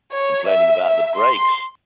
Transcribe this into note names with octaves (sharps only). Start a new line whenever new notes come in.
C#5
E5
E5
C6